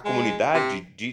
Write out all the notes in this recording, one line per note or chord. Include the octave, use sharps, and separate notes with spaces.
G#3
C3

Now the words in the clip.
comunidade de